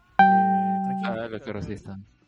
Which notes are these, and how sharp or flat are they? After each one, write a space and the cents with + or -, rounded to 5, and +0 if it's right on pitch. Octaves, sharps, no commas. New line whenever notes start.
G3 -45 G5 +0